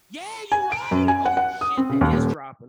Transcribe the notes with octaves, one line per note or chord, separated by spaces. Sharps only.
G#5
D7
F#2
G#5
F#5
F#5
D#6
C4
C#3
D#2
D#1